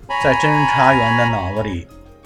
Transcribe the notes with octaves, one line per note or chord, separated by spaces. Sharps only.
C#5 G#5 A#5 B5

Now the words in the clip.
在侦查员的脑子里